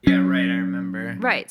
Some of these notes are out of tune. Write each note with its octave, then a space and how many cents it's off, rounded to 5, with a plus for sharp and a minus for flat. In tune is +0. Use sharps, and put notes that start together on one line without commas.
F#3 +10 C#4 +0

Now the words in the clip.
Yeah, right. I remember. Right.